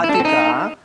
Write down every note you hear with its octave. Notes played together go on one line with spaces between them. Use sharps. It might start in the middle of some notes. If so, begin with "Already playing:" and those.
E4
D4
A4
C4
D#4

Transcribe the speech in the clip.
עתיקה,